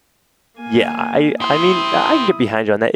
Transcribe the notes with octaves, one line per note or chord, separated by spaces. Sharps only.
A#3 G#5
E4 G4 C5 D#6